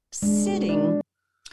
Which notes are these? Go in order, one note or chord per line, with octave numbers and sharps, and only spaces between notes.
G#3 D4
B2
D4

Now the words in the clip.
Sitting,